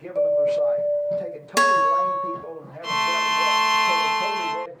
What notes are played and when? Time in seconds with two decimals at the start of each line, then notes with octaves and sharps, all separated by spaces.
0.16 D5
1.57 C#5
2.85 A3 C6